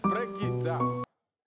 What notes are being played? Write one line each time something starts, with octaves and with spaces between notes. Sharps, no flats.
G3 D6
B2
B3 C#6